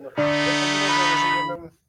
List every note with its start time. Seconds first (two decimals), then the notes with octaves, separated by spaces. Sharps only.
0.18 D3 A3 B3 D#4
0.88 B5